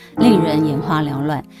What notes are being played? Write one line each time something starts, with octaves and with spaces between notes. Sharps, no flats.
G#2 D#3 A3 D#4 G#4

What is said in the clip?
令人眼花缭乱。